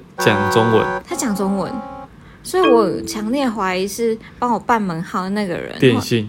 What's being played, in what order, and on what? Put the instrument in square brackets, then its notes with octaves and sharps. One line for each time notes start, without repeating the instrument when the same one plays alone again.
[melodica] F#3 B4 C#5 G5
C4 C#4
[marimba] E4 A4 C#6